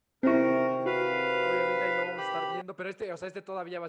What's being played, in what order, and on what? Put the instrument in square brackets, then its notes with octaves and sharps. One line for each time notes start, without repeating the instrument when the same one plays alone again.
[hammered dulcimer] C3 D#3 C#6 [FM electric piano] C4 E4 [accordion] A#4
[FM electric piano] F#4 [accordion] B4 F5
[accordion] G4 B5